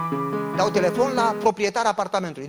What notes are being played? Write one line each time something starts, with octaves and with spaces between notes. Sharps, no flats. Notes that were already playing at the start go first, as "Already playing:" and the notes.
Already playing: E3 B5 D6
C#3
G#3
E3
G#3
B3
G#3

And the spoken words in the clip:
dau telefon la proprietarul apartamentului.